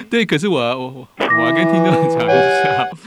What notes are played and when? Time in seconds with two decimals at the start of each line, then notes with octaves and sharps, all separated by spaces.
1.28 E3 D6 A#6
2.29 G4 C#5 F#5 G#5